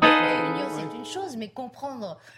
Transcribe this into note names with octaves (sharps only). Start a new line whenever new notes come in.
D#4 G#4 A4 B4 D#5 F5